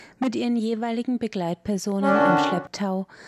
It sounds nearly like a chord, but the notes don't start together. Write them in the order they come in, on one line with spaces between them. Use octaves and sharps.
C#4 D4 D#3 D3 F#4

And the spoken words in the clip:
mit ihren jeweiligen Begleitpersonen im Schlepptau